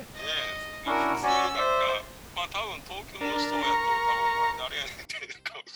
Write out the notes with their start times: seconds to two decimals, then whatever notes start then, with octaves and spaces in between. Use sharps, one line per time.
0.15 D#5
0.86 C#4 D4 E4 F#4 A#4
1.23 C#4 F#4 D5 G#5 E6
1.57 C5 D5 E5
3.21 D4 A#4
3.63 A#4 A#5 C#6